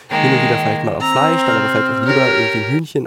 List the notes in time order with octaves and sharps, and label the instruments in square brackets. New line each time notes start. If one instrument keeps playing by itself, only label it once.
[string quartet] D#3 G#3 A#3 [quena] G5
[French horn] C4 [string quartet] A#5 [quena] E6
[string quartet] C3 [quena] F6
[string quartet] G4 A#4 C#5